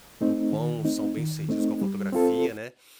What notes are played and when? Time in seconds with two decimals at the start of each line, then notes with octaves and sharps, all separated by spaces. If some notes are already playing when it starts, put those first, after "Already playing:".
0.21 A3 C4 D#4
0.52 D#3
0.84 A3 C4 D#4
1.16 D#3
1.49 A3 C4 D#4
1.81 G3
2.13 C4 F4 A4